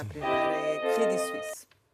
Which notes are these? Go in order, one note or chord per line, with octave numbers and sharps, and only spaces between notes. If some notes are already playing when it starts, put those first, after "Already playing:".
C4 E4 G4 D#5
D#5
C4 F4 A4
D#5